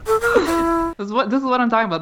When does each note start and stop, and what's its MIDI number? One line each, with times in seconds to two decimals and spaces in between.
0.07 0.20 69
0.21 0.38 70
0.45 0.87 64